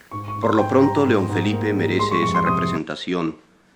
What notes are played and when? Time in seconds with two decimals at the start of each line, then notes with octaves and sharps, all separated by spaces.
0.11 G#2 C#6
0.28 C#6
0.35 G#2
0.43 C6
0.58 G#2 G5
0.82 G3 A#5
1.05 G#2
1.29 G#2
1.52 A#3
1.76 G3
1.99 G#3 C6
2.11 C#6
2.23 F2 C#6
2.34 C6
2.46 C3 D#6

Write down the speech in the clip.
Por lo pronto, León Felipe merece esa representación